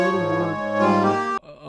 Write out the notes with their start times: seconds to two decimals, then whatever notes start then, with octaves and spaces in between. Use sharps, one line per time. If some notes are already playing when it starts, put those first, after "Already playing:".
Already playing: F3 C#5
0.13 G#2
0.35 G#3
0.58 G#2
0.80 G3 F4
1.02 A#3 G4